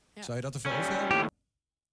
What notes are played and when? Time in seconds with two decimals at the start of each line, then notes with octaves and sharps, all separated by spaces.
0.66 G3 C#4
1.11 D#2 A2 G4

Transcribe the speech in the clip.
Ja. Zou je dat ervoor over hebben?